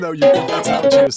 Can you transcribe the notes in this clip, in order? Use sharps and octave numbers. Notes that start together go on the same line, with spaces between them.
B3 C4 D4 G#4 C#5
C3 B4
E3 G#4 A4 D#5
A3 B3 C4 C5 F5 F#5
E3 C#4
C4 C#4 A#4